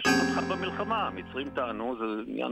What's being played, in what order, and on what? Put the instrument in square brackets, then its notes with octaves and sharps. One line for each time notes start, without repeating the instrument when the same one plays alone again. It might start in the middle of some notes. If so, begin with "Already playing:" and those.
[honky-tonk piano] F1 C4 [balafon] A#3 C#4 G#4 [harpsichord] C#5 G5 C#6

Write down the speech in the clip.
שפתחה במלחמה. המצרים טענו, זה עניין